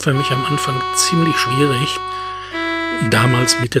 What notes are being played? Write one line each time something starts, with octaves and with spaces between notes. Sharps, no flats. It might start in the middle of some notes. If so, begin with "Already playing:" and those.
F#4
E4
E4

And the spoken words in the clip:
für mich am Anfang ziemlich schwierig. Damals, Mitte